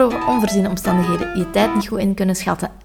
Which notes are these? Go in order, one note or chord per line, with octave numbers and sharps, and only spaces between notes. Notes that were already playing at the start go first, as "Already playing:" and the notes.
B2 B3 E4 G#5
A5
G#5
E5
B2 B3 E4 A4
G#4
G#4
F4
E4
B2 B3 E4 F4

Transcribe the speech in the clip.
onvoorziene omstandigheden, je tijd niet goed in kunnen schatten.